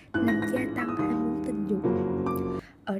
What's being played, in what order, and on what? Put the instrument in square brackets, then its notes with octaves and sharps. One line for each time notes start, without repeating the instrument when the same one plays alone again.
[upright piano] A1 G#2 E3 F#6
A#6
A#6
A#6
E6
D#6
D#2 D#3 G3 D#6
F#1 F2 C#3 F#3 A#3
D6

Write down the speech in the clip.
làm gia tăng ham muốn tình dục. Ở